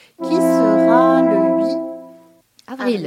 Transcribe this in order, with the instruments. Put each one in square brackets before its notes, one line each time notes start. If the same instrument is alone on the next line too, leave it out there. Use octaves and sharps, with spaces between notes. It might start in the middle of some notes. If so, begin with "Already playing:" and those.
[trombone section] F3 C4 E4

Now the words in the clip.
qui sera le 8 Avril.